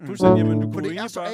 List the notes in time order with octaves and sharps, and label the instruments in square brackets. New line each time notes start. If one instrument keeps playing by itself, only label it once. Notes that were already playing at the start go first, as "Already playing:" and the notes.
[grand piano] A2 A3 D4 [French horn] F#3